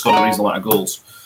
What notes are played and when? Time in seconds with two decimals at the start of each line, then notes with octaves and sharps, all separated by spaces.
0.06 G#5
0.09 A#5
0.13 F#5
0.17 C#5